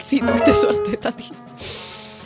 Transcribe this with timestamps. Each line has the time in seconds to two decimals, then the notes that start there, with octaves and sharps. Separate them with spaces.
0.21 A#3
0.28 C#5
0.34 A#4
0.41 E5
0.47 G#4